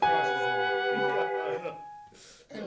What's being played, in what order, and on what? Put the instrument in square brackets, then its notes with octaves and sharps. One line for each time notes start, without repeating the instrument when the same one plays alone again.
[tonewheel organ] G4 B4 [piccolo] F#5 [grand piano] G#5